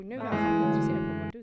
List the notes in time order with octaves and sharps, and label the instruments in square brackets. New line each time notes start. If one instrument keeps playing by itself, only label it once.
[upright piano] A3
[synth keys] F#2 [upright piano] E3 G#3
[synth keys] D3 F#3 A3
F#2